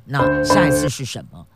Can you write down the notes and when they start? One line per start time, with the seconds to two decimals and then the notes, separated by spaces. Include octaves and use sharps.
0.19 D2 C5
0.50 D2 C5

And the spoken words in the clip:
那下一次是什么？